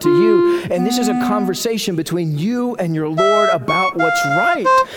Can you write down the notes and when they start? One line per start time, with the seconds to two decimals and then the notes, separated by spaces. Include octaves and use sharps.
0.04 F4
0.78 B3
3.18 E5
3.69 C#6
3.99 F5
4.30 F5
4.65 C5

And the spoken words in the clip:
to you. And this is a conversation between you and your Lord about what's right.